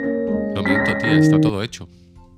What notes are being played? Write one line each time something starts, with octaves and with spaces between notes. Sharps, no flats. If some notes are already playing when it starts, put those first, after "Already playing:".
Already playing: A#3 C#4 A#6
G#3
C#4 B6
A#6
B6
D#3 A#6